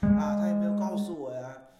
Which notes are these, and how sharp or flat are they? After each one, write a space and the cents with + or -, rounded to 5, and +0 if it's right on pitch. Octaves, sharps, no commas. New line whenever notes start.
G#3 -20